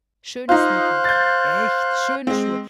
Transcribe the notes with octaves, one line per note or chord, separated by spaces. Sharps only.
D#4 F4 C5 F5 F#6
G6 A6
G#3 C4